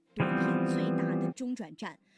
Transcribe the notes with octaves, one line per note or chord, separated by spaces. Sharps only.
E3 F3 G3 B3 C4